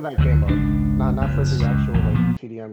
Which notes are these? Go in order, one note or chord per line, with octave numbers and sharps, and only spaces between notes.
D2 D3 F#3
G#1 C#2 C#3 D4
F#1 F2
C#2 F#2
A1 E2 B2
A#2 F3 B3